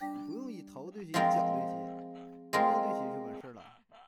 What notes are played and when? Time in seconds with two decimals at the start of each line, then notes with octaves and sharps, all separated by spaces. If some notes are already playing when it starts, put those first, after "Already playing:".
Already playing: G3 D4 G4
1.14 F3 G#3 C4 F4 A#4
2.53 G#3 C4 F4 A#4